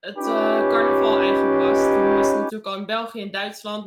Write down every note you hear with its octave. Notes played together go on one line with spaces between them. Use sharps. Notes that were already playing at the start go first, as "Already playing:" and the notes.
C#4 D#4 F4 G4 B4 C#5